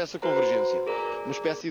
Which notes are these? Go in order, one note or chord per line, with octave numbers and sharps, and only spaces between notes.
F#4 B4 C5 A#5
G#4 A#4 D5 A#5